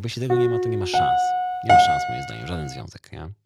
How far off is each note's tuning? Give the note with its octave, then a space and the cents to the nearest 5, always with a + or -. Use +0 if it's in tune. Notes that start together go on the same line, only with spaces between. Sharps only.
F#4 -30
F#5 -25
F#5 -45